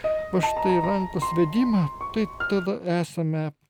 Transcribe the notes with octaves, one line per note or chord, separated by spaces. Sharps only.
D#5
A5
A#5
A#5
A#5
C6
C#6
F6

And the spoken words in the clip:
va štai rankos vedimą, tai tada esame